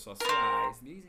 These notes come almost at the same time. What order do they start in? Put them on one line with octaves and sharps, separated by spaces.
A#4 B3 C4